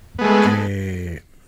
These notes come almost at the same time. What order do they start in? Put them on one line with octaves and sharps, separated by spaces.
B3 G#3 A3